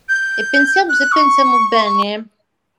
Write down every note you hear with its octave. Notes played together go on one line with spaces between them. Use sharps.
G6
F#6
C#6
C6
C#6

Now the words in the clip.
E pensiamo, se pensiamo bene,